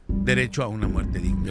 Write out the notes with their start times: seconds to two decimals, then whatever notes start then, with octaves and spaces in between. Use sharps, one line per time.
0.09 G3
0.83 G#3
0.97 G#3
1.12 G#3
1.26 G3